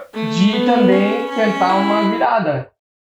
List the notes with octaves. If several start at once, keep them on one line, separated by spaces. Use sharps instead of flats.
A3
B3
C#4
C#4
E4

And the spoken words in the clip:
de também tentar uma virada.